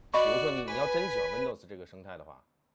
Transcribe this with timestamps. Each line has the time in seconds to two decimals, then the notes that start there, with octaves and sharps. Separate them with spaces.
0.14 F#4 D5 D#5 B5 C#6
0.68 B4 G#5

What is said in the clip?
比如说你你要真喜欢 Windows 这个生态的话，